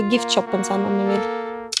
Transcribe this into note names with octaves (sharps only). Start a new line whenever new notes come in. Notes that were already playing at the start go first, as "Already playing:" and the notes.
Already playing: F4
A#3
A#3 F#4
A4